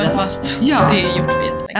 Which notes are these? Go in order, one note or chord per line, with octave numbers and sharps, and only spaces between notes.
F1 D5
C#3
D#2 C#5
C5
D#2
C5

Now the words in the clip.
Även fast Ja. det är gjort för jättelänge